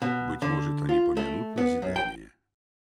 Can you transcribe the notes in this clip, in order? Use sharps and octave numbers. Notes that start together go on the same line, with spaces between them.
B2
D3
F4
A3
B3
F#2
G5